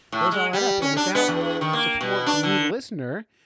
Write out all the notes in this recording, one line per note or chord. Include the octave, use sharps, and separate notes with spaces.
A2
G#3
G3
C#4
D4
B3
E2
D#3
A#3
B2
D4
D3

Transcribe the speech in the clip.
those all add up. And without support from you, the listener,